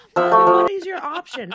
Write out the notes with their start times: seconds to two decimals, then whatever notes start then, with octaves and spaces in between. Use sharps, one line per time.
0.16 F3 E5
0.32 A3
0.47 F3